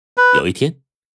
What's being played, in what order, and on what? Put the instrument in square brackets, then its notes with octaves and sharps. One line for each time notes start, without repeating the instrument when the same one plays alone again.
[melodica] B4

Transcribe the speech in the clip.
有一天，